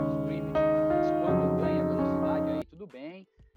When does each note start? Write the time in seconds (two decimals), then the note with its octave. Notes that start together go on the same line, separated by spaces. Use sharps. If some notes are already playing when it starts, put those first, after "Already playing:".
Already playing: D#2 C#3 G#3 C#4
0.55 D#4
0.90 F4
1.26 F2 C#3 F#3 D#4
1.62 D#4
1.99 C#4
2.22 D#4